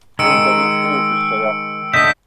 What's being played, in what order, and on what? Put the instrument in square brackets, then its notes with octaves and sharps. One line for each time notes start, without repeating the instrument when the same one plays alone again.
[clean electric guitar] D#3 G#3 [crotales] E6 C#7 D7
[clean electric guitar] D3 D#5 E5 [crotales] G6 B6